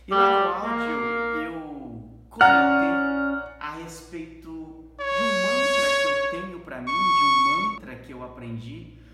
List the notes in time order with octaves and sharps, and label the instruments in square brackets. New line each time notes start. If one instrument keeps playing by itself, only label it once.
[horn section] G3
A#3
[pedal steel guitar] C#4 D5 F#6 [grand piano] F#5 A#5 [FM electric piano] F6
[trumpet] C#5
C#6